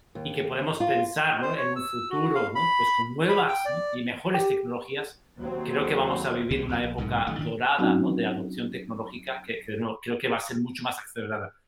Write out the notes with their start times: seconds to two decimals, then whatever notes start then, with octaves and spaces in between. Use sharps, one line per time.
0.15 D#2
0.80 F4
1.42 C5
1.57 C#5
1.76 E6
2.10 F#4
2.35 F5
2.55 B5
3.29 B5
3.48 G5
3.65 D5
4.34 G4
5.39 D#2 F#3 C4
6.51 C2 B2 D3 E3
6.69 A#1 F2 C3 F#3
6.83 A#1
6.98 B1 G#2 C3
7.27 A1 D#3 F#3 A3
7.39 D#3 D4
7.79 F#3 C4 C#4 D#4 E4 F#4